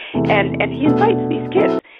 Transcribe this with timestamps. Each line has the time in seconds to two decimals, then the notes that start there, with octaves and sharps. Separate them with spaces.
0.14 E2 C3 E3 A3
0.85 B2 A3 D4 A4
1.56 F#3 C4 E4 A4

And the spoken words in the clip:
and and he invites these kids.